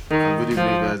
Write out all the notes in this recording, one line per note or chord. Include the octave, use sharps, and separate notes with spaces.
D#3
F3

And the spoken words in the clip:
And good evening, guys.